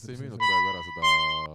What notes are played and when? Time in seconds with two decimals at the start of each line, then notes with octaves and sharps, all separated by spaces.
0.41 B5
1.03 C6